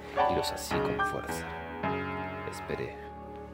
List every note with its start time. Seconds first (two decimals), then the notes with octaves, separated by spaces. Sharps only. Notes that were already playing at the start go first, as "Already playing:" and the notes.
0.17 C#5 D5 F#5 G5 A5 B5
0.71 B1 C#3
0.99 G5 D6 G6
1.29 E2
1.83 F#2 C#3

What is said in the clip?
y los así con fuerza. Esperé.